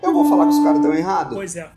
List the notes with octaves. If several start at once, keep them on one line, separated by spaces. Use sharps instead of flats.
E4
D4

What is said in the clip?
Eu vou falar que os caras estão errados? Pois é.